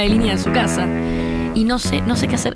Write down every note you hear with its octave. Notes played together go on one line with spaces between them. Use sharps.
F#2 A2
F#2
E2
F#2
E2 G#2